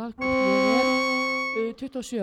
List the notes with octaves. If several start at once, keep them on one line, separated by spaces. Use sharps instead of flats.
C4 C#6